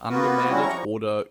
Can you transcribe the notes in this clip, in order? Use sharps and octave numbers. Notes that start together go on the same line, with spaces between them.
A#3 B3 F4 F#4 B4
G3 G#3 C4 C#4 E4 F#4
F3 A#5 C#6